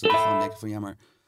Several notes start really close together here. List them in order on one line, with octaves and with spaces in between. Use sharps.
A4 B5 E5